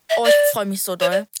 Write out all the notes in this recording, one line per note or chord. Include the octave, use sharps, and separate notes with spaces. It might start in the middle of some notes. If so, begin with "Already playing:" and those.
E5
D5
C#5
D5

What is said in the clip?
Oh, ich freue mich so doll.